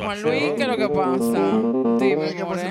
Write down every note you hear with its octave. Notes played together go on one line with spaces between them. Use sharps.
D#3
D3
A#2
A2
C3
D3
C3
A#2
G2
A2
A#2
C3
A#2
C3
D3
D#3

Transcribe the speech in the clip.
de Juan Luis, ¿qué es lo que pasa? Dime, si more.